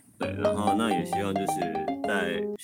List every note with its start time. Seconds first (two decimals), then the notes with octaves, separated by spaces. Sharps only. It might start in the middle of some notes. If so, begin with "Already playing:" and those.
0.22 G2 C#5
0.38 G#3
0.45 D#5
0.53 G2
0.67 D#4 G5
0.82 G4
0.91 G5
0.98 F3
1.13 G2 G5
1.28 D#3
1.36 F5
1.44 D#3 G5
1.58 G#3 F5
1.73 G4 G5
1.88 C#4 F5
2.04 G#3 F5
2.20 G4
2.34 G#3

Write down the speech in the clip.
对。然后那也希望就是在